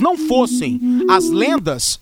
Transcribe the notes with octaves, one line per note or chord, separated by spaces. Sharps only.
D#4
B3
B3
B3
B3
F#4
E4
C#4